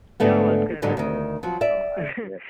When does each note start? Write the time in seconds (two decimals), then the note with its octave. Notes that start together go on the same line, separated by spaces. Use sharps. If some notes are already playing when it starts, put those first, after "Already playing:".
0.20 G#2 D3 A3 B3
0.82 G#2 D3 F#3 G3 D#4
0.97 D2 D#3
1.43 F3 F#3
1.61 D5 E5